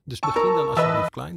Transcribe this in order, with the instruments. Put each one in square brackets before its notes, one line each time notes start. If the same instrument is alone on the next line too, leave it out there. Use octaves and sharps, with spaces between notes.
[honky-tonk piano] A5 C#6 E6
[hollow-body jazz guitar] A#4 A#5
[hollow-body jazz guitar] E3 E5 A5 [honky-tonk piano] B4 D#5 E6